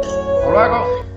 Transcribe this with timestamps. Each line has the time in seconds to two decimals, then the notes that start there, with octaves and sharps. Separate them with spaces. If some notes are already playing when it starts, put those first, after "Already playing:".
Already playing: A2 F#3 C#4 C#5
0.35 A2 E3 A3 C#4 B4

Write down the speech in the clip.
Hasta luego.